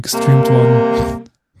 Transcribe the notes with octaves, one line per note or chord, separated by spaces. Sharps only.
C3 G3 A#3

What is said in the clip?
gestreamt worden.